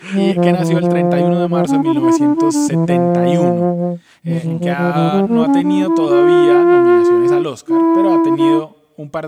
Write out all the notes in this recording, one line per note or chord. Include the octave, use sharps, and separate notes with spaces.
G3
F3
E3
F3
F3
C#4
E4
D4
E4
D4
E4
D4
E3
F3
E3
E3
F3
F3
E3
G3
A#3
C#4
D4
E4
F4
E4
E4